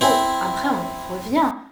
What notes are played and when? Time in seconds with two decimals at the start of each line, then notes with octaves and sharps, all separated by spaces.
0.01 C4 E4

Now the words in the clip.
haut. Après, on revient